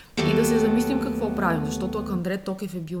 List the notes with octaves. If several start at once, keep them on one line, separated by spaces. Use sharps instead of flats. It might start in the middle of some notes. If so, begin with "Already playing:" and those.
D#2 F#3 A3 B3 G4 A4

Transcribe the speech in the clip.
и да се замислим какво правим. Защото ако Андре Токев е бил